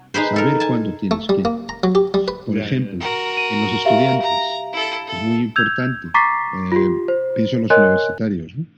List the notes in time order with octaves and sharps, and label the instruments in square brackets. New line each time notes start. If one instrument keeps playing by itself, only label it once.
[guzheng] D#4 G#4 B4 C5
A4 A#4
G#5 A5
[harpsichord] A3
G3
A#3
A#5
F#3
G4
G3
B4
[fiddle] F#4 A#4
[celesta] D#7
G4 E5 F5
[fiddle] A#5
E4 A4
A4
[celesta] E6 G6 G#6 F7
A#5 C#6 D6 A6 B6 C7
F4 G4
C5
A#4 C#5 D#5 G#5 C6 F#6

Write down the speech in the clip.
Saber cuándo tienes que. Por ejemplo, en los estudiantes es muy importante, eh, pienso en los universitarios,